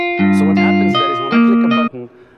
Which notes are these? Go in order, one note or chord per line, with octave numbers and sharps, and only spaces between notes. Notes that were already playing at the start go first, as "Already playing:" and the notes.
Already playing: F4
G2
F4
D#5
A#3
D#5